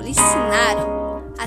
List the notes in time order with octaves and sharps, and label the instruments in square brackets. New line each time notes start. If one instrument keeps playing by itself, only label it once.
[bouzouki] G#3 B3 C#4 D#4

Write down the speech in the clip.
lhe ensinaram a